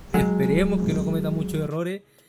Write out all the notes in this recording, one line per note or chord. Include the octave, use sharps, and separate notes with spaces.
F#3 G#3